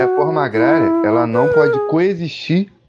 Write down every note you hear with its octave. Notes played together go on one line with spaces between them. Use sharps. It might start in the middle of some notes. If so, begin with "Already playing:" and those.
Already playing: F#4
E4
B4
A#4
G#4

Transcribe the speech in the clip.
reforma agrária ela não pode coexistir